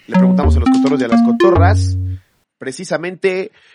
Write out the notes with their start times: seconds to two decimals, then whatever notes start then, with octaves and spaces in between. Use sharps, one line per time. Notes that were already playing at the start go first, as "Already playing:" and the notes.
0.14 F#3
0.43 D#2
0.66 C4
1.12 A#3
1.40 F4
1.55 F#2